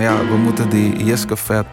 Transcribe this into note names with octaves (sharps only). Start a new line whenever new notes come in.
A#2 F3 G#3 E4 C6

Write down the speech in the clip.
ja, we moeten die Jiske vet...